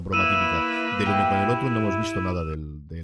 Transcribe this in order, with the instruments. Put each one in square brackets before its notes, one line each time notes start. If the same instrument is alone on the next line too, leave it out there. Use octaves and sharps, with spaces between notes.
[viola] A#3 B4 [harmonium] E4 [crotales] E6 D#7 E7
[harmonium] E4 [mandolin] G4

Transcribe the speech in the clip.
broma típica del uno con el otro. No hemos visto nada del,